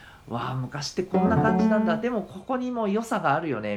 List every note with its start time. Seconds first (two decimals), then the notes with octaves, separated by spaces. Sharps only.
1.14 F#3
1.25 F2
1.37 D3
1.48 F#3
1.59 A3